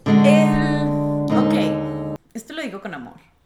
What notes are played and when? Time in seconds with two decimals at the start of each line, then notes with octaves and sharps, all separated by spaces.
0.06 D3 G#3 D4 F#4
1.30 D#2 D3 G#3 D#4